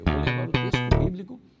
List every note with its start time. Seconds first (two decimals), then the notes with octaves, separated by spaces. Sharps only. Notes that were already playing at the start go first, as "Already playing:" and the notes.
0.06 D2
0.27 B2
0.54 B2
0.73 B2
0.91 D1